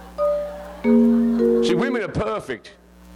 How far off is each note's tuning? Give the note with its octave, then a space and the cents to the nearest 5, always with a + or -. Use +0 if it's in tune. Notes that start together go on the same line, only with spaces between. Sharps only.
D5 +0 D#6 -15
A#3 +0 G#4 +0 B4 +40
F#4 -25 A#4 +0